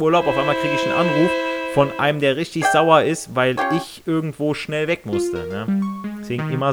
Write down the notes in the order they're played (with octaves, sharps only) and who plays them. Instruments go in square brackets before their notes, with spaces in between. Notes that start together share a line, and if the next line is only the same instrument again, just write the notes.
[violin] E4 C5
[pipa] G#4 D5 E5 G5
C#4 F4 G4 C#5
[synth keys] F4
A#4
F5
G3
C#6
G#3
D#3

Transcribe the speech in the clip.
Urlaub, auf einmal kriege ich einen Anruf von einem, der richtig sauer ist, weil ich irgendwo schnell weg musste, ne. Deswegen immer